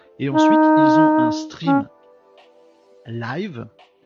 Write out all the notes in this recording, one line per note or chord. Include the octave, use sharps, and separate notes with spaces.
D#4
C#4